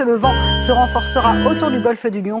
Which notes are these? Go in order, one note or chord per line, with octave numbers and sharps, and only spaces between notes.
C#2 G#3 C#4 A#4 F#6 G6
G#2 E4 B4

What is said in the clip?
Le vent se renforcera autour du golfe du Lion.